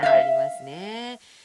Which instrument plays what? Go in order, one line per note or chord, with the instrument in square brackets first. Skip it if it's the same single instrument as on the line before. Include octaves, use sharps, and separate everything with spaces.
[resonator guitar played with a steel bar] E5 F5